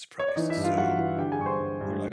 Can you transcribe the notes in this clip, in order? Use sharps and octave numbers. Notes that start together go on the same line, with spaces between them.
C#5
D5
E3 D#4 D#5
E4 E5
G2
F4 F5
G2 F#4 F#5
E3
D3 G4 G5
G#4 G#5
G2 C#6
C5 C6
G2
G2